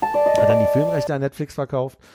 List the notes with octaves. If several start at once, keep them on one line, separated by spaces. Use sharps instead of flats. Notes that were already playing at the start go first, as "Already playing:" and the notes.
A5
D5
D#5
D5
D6